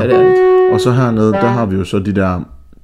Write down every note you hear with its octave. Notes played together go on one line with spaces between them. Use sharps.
F#4
G3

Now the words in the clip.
Ja, det er det. Og så hernede, der har vi jo så de der...